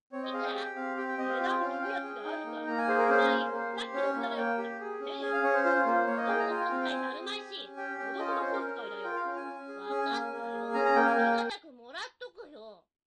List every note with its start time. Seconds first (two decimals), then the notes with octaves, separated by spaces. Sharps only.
0.12 C4 C#5
0.23 D#5
0.33 G#4 F5
0.44 G5
0.54 G4 G5
0.76 C4 F5
0.97 G4 G5
1.08 G5
1.18 C4 D#5
1.29 F5
1.40 F4 G5
1.50 G5
1.61 C#4 F5
1.71 F5
1.82 C#4 G5
2.03 G#4
2.25 D#4
2.46 A#3
2.67 A#3 A#5
2.78 G#5
2.88 G#4 C5
2.99 A#4
3.09 C#4 C5
3.31 A#3
3.52 A#3
3.73 G4
3.94 C#4 C#5
4.16 A#3
4.37 A#3 G5
4.58 G4
4.80 G#4
5.01 C#4
5.22 G#4 G#5
5.33 F5
5.43 C#4 C#5
5.54 C5
5.65 F4 C5
5.86 A#3 C5
6.07 A#3 C#5
6.17 D#5
6.28 G#4 G5
6.39 A#5
6.49 F4 G#5
6.60 G5
6.71 C4 F5
6.81 G5
6.91 C4 G#5
7.13 G#4
7.34 G4
7.56 C#4
7.77 G4 G5
7.98 C#4 G5
8.19 F4 D#5
8.30 C#5
8.41 C#4 C5
8.51 A#4
8.62 C#4
8.84 G#4
9.04 F4 G5
9.15 F5
9.26 C#4
9.36 G#5
9.47 C#4
9.68 G#4
9.89 C#4 G#5
10.11 A#3
10.33 A#3
10.54 G#4
10.74 C#4 A#5
10.85 A#5
10.96 A#3 G5
11.06 G#5
11.17 A#3 G5